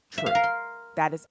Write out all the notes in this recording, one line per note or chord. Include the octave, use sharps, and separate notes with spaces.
E5
F5
A#4
C6